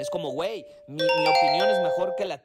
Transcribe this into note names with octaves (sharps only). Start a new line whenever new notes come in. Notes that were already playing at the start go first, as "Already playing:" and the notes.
Already playing: D5
C5
A#5
A5
G5
F5
E5
C5